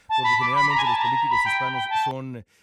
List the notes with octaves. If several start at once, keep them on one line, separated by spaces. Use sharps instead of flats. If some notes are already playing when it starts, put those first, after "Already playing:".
A5
B5
D6
B5
A#5
G#5
A5
A#5
B5
G5
G5
A5